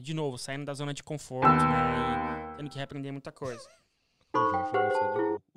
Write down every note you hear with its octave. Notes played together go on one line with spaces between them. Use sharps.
D#2 B3 E6
D#4 A4 C5 B5 C#6
G5
G4 G#4 B4 C5 F#5
C5 A5
E4 G#4